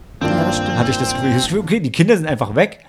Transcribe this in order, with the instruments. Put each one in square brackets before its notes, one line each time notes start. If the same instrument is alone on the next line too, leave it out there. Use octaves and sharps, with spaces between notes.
[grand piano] G2 D#3 A#3 D4 F4 [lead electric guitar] C4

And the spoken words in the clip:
Ja, das stimmt. Hatte ich das Gefühl, ich das Gefühl, okay, die Kinder sind einfach weg.